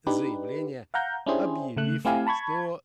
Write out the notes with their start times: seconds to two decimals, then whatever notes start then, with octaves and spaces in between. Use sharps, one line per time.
0.07 D4 D#4 G4 B4
0.94 F5 F#5 A#5 G6
1.26 C#4 D4 E4 G4 G#4 C5
1.77 C#3 A3 F#6
2.05 A3 C4 E4 G4 F5 G#5
2.27 A5 B5 C#6 G#6